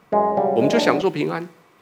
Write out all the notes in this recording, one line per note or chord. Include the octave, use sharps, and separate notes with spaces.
F#2 G#3
C#3 F#3 G3
F#2 G#3
D#4
D4
F#3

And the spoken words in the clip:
我们就享受平安；